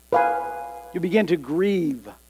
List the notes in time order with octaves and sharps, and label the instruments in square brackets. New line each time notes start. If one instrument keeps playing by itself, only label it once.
[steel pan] B4 F5 G#5